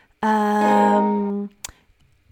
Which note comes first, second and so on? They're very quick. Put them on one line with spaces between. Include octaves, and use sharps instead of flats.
D#4 C4 A#4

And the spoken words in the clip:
Um,